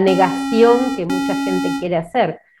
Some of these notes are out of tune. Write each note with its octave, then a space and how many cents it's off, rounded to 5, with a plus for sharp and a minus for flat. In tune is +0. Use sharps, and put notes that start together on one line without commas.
C#4 -25
C#4 +0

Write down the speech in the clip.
negación que mucha gente quiere hacer.